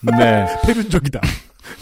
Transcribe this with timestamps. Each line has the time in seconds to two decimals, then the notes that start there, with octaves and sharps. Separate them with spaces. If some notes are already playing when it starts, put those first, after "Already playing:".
0.07 F5
0.12 A5
0.18 A4